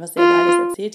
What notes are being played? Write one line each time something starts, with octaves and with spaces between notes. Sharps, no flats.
F4